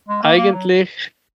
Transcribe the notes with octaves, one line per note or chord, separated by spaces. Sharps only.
G#3
A#3
A#3
F#3